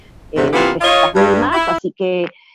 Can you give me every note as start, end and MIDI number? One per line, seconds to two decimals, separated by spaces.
0.35 0.46 40
0.35 0.46 44
0.35 0.46 48
0.53 0.70 48
0.53 0.70 52
0.53 0.70 58
0.53 0.70 59
0.53 0.70 65
0.53 0.70 67
0.81 1.06 65
0.81 1.06 73
0.81 1.06 75
1.15 1.44 43
1.53 1.76 64